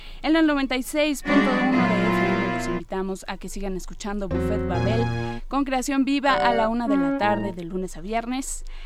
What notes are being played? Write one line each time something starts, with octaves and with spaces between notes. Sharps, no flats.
F3 G3 G#3 D4 F#4 D5
A#2 F#3 A#3 B3 E4 F4
E2 F#3 C4
A#2 G#5
A1 C3 G3 D5 F#5
C#4
A2 G#3 D#4 A#5